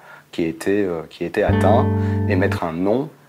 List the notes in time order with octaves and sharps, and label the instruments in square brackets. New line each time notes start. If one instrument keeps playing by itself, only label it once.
[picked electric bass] G2 A3